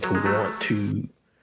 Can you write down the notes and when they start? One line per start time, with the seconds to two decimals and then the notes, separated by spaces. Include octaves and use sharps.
0.04 F#3
0.15 G#3
0.25 F#3 A3